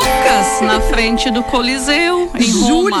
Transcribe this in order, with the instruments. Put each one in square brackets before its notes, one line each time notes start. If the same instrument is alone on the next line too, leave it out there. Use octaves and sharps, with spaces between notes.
[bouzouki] A3 C4 C#4 G5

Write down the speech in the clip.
Lucas na frente do Coliseu em Roma.